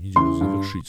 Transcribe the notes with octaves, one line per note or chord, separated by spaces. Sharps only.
C#3 E3 C6
G2